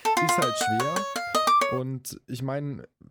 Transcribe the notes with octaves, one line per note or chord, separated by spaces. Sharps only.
A4
F4
F4
D#5
F#5
C#5
C#5
F5
D#5
D6
C#5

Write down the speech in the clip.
ist halt schwer. Und ich meine,